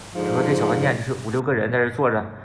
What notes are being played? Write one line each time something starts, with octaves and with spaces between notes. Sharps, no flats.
G#2 D3 F3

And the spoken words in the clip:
比如说这小饭店就是五六个人在这坐着，